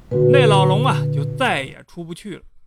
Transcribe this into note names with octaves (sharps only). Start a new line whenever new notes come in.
A#2 D3 F#4 B4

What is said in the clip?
那老龙啊就再也出不去了，